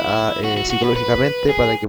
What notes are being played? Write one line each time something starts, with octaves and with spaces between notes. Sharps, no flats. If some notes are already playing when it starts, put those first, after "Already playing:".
Already playing: E4
F#4
F#4
F#4
B4
B4
G#4